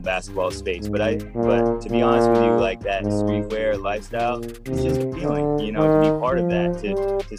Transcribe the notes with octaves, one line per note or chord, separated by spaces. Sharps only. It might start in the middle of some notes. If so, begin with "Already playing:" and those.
G2
G#2
A#2
A#2
G#2
G2
A#2
C3
D3
D#3
F3
G3